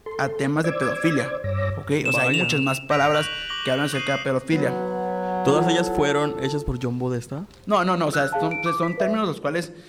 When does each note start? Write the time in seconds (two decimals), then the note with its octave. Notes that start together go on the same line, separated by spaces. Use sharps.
0.06 A4 C6
0.64 C5 D5 D6 E6 G#6
1.44 G2 C#5 D6 E6 A#6
2.05 E7
2.34 F7
2.90 G6 A#6 B6 D7 F7
3.14 C#6 F#6 F7 F#7
3.49 C#6 D6 A#6 F#7 G7
3.92 C#6 D#6 F#6 C7 D#7 F#7
4.52 F#3 B3
5.51 E4 F4 A4 F#5
8.13 E6 F#6
8.32 G#4 F5 A5
8.51 D7
8.66 D6
8.83 B6
8.98 B4 E5